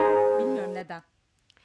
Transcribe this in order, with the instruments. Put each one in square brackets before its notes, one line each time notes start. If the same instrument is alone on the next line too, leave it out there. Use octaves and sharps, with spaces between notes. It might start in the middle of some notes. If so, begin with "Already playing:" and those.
Already playing: [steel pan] D#4 G#4 C5 A#5